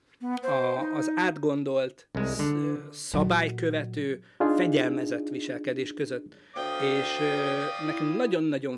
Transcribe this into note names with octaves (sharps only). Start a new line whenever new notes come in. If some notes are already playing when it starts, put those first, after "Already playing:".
B3
C5
D#4
C2 G#3
D3
A#2 F#3
D4 D#4 F4 G#4
D2 D5 F5 G5 D#6
E4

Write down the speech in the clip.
a, az átgondolt, szabálykövető, fegyelmezett viselkedés között. És nekünk nagyon-nagyon